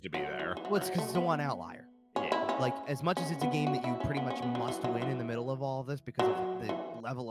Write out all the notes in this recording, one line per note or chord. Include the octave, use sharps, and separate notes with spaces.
F#3
E3
E3
F#3
F#3
A3
B3
C#4
E4
C#4
C#4
B3
F#4
E4
C#4
B3
C#4
B3
F#3
E3
F#3
E3
F#3
E3